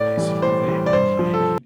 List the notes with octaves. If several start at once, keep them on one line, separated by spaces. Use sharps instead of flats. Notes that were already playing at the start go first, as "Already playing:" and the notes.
Already playing: A2 D5
E3 G3
A2 C5
E3 G3
D5
G2 C5
F3
A4